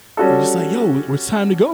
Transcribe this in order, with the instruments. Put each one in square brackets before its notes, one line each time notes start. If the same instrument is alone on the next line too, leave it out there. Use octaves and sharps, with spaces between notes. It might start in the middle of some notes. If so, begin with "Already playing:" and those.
[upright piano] G3 C#4 F#4 A4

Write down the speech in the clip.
And he's just like, yo, it's time to go.